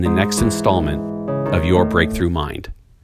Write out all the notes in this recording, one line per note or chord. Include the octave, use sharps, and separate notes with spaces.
G#2
E3
C#3
D#3
A2